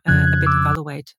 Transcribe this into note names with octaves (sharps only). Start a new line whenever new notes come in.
F2 C#3 F3 F#6 G#6
F#6 G#6
D6 E6